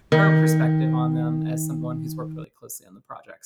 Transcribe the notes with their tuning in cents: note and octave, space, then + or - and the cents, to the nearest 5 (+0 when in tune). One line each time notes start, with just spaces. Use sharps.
D#3 +20